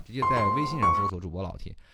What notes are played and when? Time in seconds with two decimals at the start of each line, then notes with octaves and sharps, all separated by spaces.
0.22 C6
0.37 C6
0.83 C#6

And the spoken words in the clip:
直接在微信上搜索主播老 T。